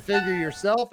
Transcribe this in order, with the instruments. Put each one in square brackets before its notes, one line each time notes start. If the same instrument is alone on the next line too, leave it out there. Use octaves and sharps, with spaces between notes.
[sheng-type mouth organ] F#5 A5